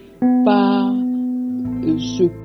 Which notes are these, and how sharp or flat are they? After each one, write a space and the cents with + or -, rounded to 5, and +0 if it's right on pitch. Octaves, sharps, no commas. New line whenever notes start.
B3 +25